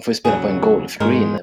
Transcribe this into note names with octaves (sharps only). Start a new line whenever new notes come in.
D#2 C#3 F#3 G#4
F#4
G#2 D#3 G#3 A#4